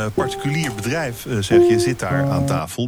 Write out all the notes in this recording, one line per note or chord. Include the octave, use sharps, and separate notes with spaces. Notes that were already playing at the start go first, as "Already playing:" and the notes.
G4
F4
C#3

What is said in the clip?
particulier bedrijf, zeg je, zit daar aan tafel.